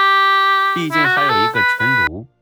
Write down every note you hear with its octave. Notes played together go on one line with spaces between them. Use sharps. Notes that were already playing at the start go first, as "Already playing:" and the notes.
Already playing: G4
E4
F#4
G4
A4
B4
B4